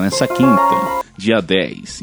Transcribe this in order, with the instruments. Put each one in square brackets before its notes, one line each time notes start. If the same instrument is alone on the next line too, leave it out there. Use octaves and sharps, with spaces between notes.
[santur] C5
F4
C#4
A#5
C5
B5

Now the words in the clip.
nessa quinta, dia 10.